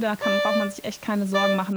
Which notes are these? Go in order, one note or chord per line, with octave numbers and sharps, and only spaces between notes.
D5
D5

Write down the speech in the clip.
Da kann, braucht man sich echt keine Sorgen machen.